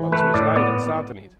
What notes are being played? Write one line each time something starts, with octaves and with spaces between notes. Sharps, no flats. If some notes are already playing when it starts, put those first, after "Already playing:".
Already playing: E3
A3 B4
A2 D5
B3 D5